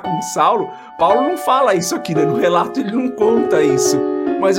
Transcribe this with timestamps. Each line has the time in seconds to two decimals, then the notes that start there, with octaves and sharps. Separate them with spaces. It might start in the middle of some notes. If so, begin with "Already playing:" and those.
0.04 F#5 A5
0.99 G#5
1.10 D5 F#5
2.15 F4 G#4
3.21 F#4
3.28 G#4
3.37 F#4
3.45 G#4
3.53 F#4
3.61 G#4
3.69 F#4
3.77 G#4
3.85 D4 F#4
4.26 C#4 F4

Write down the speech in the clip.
com Saulo, Paulo não fala isso aqui, né? No relato ele não conta isso. Mas